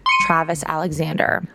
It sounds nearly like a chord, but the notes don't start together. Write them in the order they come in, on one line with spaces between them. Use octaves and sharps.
C6 C#7 D#7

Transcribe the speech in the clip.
Travis Alexander.